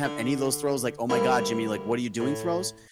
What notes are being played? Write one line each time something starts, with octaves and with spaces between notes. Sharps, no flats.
D3
D2 G3 A#3 E4
A2